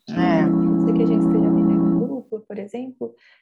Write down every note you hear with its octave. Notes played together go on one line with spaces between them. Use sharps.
F3 G#3 B3 C#4 E4